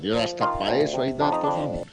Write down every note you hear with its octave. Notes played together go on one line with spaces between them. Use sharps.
F3
D#3 F4
D2
C3
F2 D4
D#4
F2 D4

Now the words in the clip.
Dios, hasta para eso hay datos, hombre.